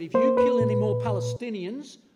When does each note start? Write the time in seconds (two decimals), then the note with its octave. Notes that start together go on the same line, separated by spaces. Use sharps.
0.14 A#3 C5
0.37 B4
0.61 A#2
1.07 A#2